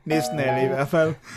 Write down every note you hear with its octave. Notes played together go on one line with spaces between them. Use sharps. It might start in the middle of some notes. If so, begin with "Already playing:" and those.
A#3 D#5 F#5
B2
E5 G#5
F#3